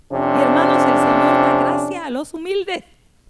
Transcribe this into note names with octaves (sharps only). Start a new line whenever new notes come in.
F2 C3 C#4 D4